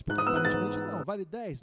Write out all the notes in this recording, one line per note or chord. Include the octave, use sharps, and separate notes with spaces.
G#2 F#6
D#6
E3 B3 E6
F#6
G#2 A6